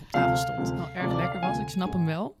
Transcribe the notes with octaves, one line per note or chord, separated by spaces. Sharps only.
D2 C3 F3 G#3 F5
D2 C3 F3 G#3
D2 C3 F3 G#3 D5
D5
F5
F5
D2 C3 F3 G#3 G#5
G#2 G#3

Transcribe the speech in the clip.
op tafel stond. Wel erg lekker was, ik snap hem wel.